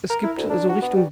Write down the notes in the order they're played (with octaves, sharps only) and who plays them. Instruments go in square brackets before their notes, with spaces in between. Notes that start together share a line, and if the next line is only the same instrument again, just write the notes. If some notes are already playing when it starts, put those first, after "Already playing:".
[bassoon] A#4
E4
D2
D4
F#4
B3
G3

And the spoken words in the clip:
es gibt so Richtung